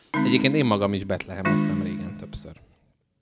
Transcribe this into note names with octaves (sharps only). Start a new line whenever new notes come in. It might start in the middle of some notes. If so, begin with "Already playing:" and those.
D3 G#3 C4 D#4
D#3 G#3 D4 F4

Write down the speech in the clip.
Egyébként én magam is betlehemeztem régen többször.